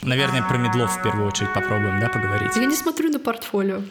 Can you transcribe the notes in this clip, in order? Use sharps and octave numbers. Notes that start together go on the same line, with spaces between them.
F#3
F#4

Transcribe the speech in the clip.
Наверное, про медлов в первую очередь попробуем, да, поговорить? Я не смотрю на портфолио.